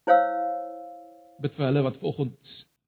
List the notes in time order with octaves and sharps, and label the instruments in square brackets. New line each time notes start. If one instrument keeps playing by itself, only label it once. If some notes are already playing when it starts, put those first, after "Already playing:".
[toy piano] E4 C5 C#5 F5 E6